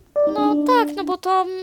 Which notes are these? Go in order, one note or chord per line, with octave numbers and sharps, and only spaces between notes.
D5
D#4
D4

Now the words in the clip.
No tak, no bo to,